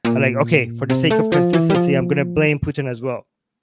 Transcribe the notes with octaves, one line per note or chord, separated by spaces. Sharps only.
A#2
C3
A3
F3
E3
G3
F3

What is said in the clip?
like, okay, for the sake of consistency, I'm gonna blame Putin as well.